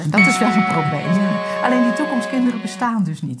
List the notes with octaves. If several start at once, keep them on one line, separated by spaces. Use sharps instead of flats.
F#3 F#4 E5 C#7
G#3 C#5 C#6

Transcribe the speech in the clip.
En dat ja. is wel een probleem. Ja. Alleen die toekomstkinderen bestaan dus niet.